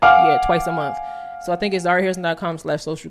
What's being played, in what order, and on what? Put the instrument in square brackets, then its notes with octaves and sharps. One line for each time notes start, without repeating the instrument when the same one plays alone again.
[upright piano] F5 F#5 G#5 D6 F6